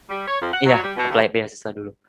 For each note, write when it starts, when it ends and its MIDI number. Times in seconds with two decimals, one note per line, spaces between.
0.10 0.26 55
0.27 0.40 73
0.41 0.49 41
0.53 0.62 78
0.66 0.80 54
0.83 0.92 55
0.97 1.07 47
1.09 1.20 39